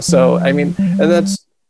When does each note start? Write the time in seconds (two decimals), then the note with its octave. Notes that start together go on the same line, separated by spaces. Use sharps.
0.08 F3
0.79 G3
0.87 F3
0.93 G3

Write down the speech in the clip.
So I mean, and that's